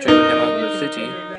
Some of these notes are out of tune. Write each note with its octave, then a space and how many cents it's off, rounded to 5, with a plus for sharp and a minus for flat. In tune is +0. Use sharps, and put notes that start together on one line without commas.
D#4 -15 A#4 -5